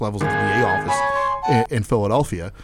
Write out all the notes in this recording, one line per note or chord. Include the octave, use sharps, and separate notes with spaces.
G#1 G#4
C#5 G#5 B5
C6
F#5 A5